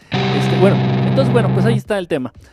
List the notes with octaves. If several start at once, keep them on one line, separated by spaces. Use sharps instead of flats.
C3 F#3 G3 F#4 G4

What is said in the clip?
Este, bueno, entonces, bueno, pues ahí está el tema.